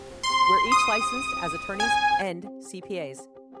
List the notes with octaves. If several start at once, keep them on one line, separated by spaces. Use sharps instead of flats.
C6
D#6
G#5